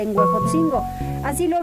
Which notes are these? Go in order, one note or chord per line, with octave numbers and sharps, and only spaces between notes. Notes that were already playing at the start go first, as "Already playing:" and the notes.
F3 B4 C#6
C3 F3 A3
F#1 F#5
C#2 C#3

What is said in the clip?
en Huejotzingo. Así lo